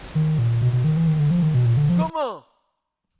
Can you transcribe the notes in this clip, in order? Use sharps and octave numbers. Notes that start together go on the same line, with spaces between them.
D#3
A#2
B2
B2
D#3
E3
D#3
D3
F3
D#3
B2
A#2
D3
F3